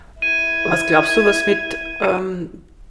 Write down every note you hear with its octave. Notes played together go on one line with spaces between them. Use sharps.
E4 E5 G#6 D#7